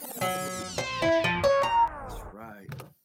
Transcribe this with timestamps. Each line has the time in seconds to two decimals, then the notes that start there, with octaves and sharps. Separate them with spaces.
0.21 F#3
0.78 C5
1.02 E4
1.24 F3
1.44 C#5
1.63 A#5